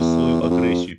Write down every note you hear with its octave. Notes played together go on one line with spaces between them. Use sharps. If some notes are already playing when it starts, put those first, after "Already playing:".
Already playing: E2
E2
F2